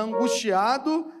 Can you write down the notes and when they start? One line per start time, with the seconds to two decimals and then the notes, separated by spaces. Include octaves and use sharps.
0.10 A#4 C#5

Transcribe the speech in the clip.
angustiado,